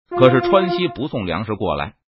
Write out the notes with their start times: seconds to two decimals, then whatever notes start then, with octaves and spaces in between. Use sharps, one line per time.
0.11 F4